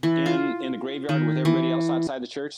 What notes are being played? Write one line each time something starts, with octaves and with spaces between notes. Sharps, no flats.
E3
F4
D#3
E3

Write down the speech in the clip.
in in the graveyard with everybody else outside the church.